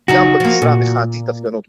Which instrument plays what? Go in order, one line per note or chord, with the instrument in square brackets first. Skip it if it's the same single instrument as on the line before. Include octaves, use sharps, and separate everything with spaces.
[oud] C#3 F#3 D#4 [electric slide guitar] F#4
[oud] F3 A#3
A#2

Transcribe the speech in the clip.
גם בגזרה המחאתית, הפגנות